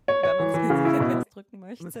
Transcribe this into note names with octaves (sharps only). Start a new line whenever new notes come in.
C#5
C#5
E3
E3
C#3
E4
B2